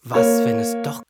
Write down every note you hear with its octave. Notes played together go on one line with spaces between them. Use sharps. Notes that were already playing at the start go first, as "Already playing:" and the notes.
A#3 C#5